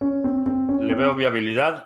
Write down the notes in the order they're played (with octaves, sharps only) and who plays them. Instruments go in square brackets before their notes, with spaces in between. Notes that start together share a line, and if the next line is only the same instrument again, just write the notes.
[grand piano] C#4
C4
C4
C#4
C4